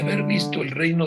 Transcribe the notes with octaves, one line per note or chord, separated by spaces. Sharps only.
D3